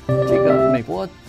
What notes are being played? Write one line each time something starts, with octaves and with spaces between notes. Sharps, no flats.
C3 D5
D5
C3
D5
C3 E5